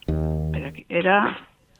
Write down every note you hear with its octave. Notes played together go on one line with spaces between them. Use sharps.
D#2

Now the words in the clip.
Era